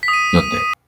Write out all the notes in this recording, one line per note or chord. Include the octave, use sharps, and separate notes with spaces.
B6
D#6
D#7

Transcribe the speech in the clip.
読んで